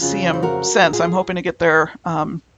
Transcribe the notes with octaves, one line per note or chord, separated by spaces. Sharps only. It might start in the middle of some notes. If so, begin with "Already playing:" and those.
Already playing: F2 C#3 F#3 F4 G#4
C5
F#4 A#4
A#4
F4 G#4